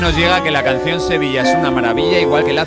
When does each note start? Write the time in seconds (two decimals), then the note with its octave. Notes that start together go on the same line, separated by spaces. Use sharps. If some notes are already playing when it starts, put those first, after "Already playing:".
0.17 E3 F#3 C#4
0.61 F2 F#3 D4 F#4 C5 D#5
1.40 C4 E4 F4 C5 F5
1.96 F2